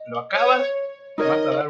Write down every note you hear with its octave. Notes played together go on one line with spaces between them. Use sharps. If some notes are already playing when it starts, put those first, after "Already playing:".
Already playing: D#5
C#5
D#4 A#4 C#5 D#5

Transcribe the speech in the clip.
lo acabas, más tardar